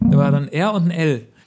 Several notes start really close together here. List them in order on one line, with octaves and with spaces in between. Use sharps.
A3 A#3 F#3 D3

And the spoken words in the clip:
Da war dann R und ein L.